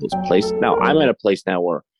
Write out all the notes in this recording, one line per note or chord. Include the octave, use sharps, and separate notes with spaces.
F#3 G5
A3
A4
A3
A#4
F#3